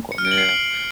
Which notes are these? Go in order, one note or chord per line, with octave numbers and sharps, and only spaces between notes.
C#7
F6
D7
F#7
C7